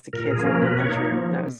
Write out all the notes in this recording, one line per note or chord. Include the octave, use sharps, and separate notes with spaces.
A#2 A#4
G#4
F3 A#3 C#4
A#4
B2 B4
C#5
A#3 D#4
F3